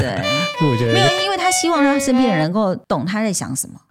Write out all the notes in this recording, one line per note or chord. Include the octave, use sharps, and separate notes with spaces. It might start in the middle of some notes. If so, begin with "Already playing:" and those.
D5
B4
D5
F#5
C#4
C4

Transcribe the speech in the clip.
对，我觉得没有，因为他希望他身边的人能够懂他在想什么。